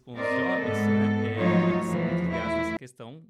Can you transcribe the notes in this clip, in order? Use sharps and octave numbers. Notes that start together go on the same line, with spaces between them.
C4 A#4 D5 D#5
G#2 B3 A4
F3 F#3 A3 D#4 F4 C#5
E2 E3 F3
A3 E4